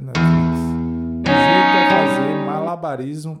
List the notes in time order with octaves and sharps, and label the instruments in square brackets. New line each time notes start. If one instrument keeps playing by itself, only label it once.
[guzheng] E2
[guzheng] F#3 [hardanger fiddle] C#4 D#4
[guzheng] G3